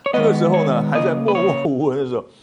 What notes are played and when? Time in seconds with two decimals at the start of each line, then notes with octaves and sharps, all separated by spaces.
0.06 C#5
0.14 D#3 G#3 B3 D#5
0.54 C#5
0.95 C#3 E3 A#3 D#5
1.28 B4
1.35 C#5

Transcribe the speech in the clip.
那个时候呢，还在默默无闻的时候，